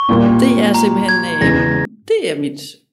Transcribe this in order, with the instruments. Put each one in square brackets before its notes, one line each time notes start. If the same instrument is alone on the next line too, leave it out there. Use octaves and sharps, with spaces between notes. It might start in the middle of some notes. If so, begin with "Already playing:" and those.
Already playing: [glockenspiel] C#6
[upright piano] A#2 G3 A#3
[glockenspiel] A#5
G#6
[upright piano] E2 C#3 G#3 [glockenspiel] A#6